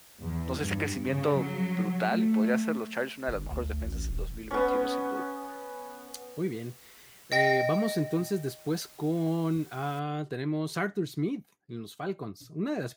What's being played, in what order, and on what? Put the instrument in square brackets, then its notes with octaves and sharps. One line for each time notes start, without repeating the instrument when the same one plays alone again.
[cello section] E2
G2
C#3
F#3
A3
[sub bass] G1
D2
A1
D#1
[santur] B3 C#4
[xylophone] D#5 G5 A#6